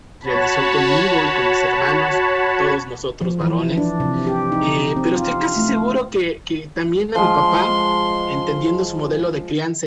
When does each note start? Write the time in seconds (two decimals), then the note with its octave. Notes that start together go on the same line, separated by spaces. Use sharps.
0.21 F#4 C#5 A5 B5
3.21 F3
3.41 E3
3.77 D4
4.00 C3
4.27 G4
4.52 D#4
4.97 C4
5.16 F4
5.56 A3
7.15 F3 G#3 C6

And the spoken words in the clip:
realizó conmigo y con mis hermanos, todos nosotros varones. Eh, pero estoy casi seguro que, que también a mi papá, entendiendo su modelo de crianza